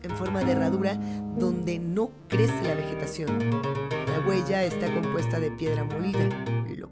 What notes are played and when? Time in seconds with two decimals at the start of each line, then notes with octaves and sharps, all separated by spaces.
0.09 G#2
0.26 G2
0.41 G#2 C4
1.37 A#3
2.32 A#2 C#4
2.48 C3
2.64 D#3 G3
3.27 G#2 A#3
3.40 A#2
3.52 C#3
3.63 C#3
3.75 C#3
3.91 C3 D#3
4.07 C#3 F3
4.23 A#3
4.63 F3
4.70 D#3 G3 G#3
4.86 C3 D#3
5.03 C#3
5.19 A#2
5.66 A#2
5.90 G#2
6.13 A#2 G3
6.31 C3
6.46 A#2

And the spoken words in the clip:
en forma de herradura donde no crece la vegetación. La huella está compuesta de piedra molida, lo